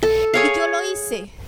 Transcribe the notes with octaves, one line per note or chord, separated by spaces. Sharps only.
A4
G#4 C#5 F5